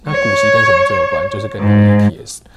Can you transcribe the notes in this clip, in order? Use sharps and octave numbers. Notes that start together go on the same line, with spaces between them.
C#5
G#2